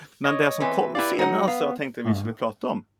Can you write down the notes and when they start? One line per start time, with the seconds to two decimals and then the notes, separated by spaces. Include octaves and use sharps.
0.24 C#5 D#5
0.60 E3 C4 B4
0.95 E4 G4 B4 D5 F5
1.19 F#3 D#4 F#5
1.47 B3 F5